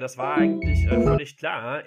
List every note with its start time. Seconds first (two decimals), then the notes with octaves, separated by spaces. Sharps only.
0.19 F#4 C5 E5
0.37 G3 E4
0.62 A#1 E2 C#7
0.91 A3 A#3 F4 A#4 B4 E5
1.05 A1 D3 G#4 E5 D#6 E6